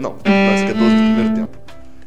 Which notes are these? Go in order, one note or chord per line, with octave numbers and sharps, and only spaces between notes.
G3
A3